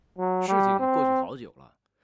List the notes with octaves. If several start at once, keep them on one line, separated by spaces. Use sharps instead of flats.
F#3
G3
C4